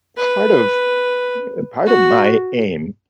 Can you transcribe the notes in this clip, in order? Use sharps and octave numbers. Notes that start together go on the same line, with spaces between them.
B4
F#4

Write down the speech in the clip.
part of part of my aim